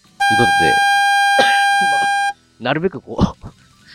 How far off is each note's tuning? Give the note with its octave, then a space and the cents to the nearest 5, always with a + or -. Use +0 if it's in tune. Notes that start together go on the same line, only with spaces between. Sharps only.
G5 +40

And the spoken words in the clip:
いうことで、まあ、なるべくこう、